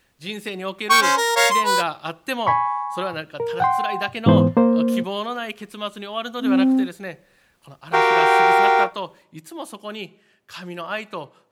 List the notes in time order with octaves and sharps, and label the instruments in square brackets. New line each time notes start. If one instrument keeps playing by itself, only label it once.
[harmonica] G5 C#6
C#4 C5
A#4
A#4 C#5 F5
C6
B4
[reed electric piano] G#5 B5 C#6
A#4
F#5 G5 C6
G#2 E3 B3 C5
A#3 C5
[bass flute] C4
[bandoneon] F#4 G4 A#4 F5 G5